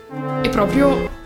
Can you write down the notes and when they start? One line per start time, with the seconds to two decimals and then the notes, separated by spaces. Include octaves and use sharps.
0.11 D3 C4
0.60 F3 B3 G#4 C5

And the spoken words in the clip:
E proprio